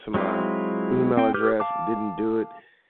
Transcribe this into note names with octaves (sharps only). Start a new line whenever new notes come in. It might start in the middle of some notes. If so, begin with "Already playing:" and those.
F#3 G#3 C4 E4 F4
C4 G5
G4 B4 D6 F6 G6
F5 A5 D6